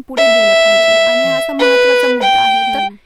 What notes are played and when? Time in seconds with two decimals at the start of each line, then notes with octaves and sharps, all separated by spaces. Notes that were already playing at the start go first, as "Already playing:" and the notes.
0.17 E5
1.60 B4
2.22 G5